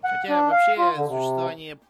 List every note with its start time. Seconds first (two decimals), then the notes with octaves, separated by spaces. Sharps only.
0.04 F#5
0.30 D4
0.52 F5
0.78 F4
0.96 D3
1.08 C3